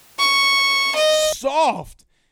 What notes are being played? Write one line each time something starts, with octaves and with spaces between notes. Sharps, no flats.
C#6
D#5